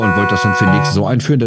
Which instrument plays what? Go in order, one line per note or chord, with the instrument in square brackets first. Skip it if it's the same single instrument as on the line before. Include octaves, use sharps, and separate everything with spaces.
[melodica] F#4 B4
[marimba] D3 G#5